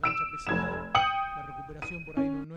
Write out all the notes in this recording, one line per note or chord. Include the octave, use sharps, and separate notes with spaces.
E6 D7 E7
F1 G#6 E7
G5 D#6 G6 C#7 F#7
D#7
C#4